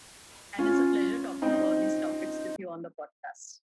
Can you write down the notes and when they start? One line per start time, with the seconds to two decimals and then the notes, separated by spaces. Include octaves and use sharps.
0.59 C#4 F4
1.42 C4 D#4